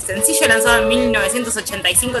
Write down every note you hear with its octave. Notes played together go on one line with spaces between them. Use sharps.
A4 C#5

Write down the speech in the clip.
sencillo lanzado en 1985